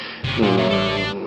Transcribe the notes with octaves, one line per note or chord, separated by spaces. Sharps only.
G1 C3 C#4
G2 A#2 D3 D4
A#2 D3 C#5 E5
A1 G3 A4 D5
D4